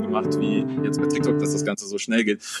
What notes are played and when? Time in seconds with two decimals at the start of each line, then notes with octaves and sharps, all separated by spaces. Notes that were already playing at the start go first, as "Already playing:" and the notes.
Already playing: G2 G3 A3 A#3
0.08 F#3
0.25 D3
0.41 C3
0.56 C3
0.77 D3
0.99 D3
1.20 D3